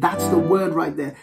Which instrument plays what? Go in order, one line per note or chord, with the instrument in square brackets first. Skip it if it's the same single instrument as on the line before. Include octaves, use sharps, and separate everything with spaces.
[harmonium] G2 E3 B3 D5
D5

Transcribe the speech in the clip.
That's the word right there.